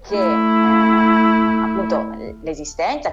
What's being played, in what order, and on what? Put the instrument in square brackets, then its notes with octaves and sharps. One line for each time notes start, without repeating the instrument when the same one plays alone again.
[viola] A3 E4